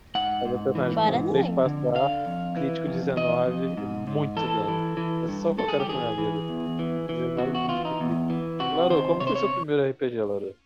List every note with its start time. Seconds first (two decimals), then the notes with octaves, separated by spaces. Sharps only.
0.15 G#2 F#5
0.45 G#2
0.75 E3
1.05 G#2
1.35 F2
1.65 D3
1.95 D3 F5
2.26 F2
2.56 E3
2.86 F2
3.17 E3 D#5
3.46 F2
3.77 G#2
4.07 G#2
4.37 E3 A4
4.68 E3
4.97 E3
5.28 G2
5.58 G2 A4
5.68 G#4
5.80 G4
5.88 E3 G#4
6.18 E3
6.49 E2
6.79 E3
7.09 E3
7.39 E2 F#4
7.55 F#4
7.69 E3 F4
7.85 D#4
8.00 E2
8.30 E3
8.60 C3 F#4
8.90 D#3 C5
9.20 C3 C#5
9.27 C5
9.35 C#5